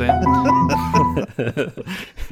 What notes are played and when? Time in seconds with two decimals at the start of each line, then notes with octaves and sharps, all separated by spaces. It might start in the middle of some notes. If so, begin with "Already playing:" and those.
Already playing: E1
0.09 F#5
0.26 C3 B5
0.49 B5
0.60 E2
0.72 A5
0.94 E2 B5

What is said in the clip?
I'm saying?